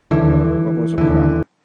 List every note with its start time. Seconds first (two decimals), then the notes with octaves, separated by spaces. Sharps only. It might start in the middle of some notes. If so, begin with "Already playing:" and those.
0.11 D#2 D3 E3
0.97 D#2 D3 E3